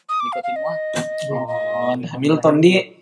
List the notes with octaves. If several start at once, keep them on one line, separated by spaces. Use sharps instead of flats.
D#6
D6
F5
F5
D#5
D#5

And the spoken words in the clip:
Nikotin wah. Oh, Hamilton di